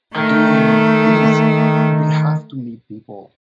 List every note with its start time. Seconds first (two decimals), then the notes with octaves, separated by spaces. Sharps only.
0.16 D#3 A3